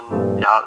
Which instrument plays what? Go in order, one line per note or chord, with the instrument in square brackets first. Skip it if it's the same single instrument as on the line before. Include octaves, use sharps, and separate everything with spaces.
[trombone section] G2 [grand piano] A#2 F3 A3 C4 E4